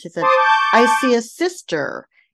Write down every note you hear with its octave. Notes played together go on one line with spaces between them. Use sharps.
C5 A5 C6 D6 D#6
A5 C#6 D6 G6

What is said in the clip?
She said, I see a sister.